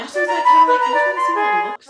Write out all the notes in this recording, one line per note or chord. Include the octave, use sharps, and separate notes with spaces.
D5
A#5
B5
B4
A#5
D5
C6
G#4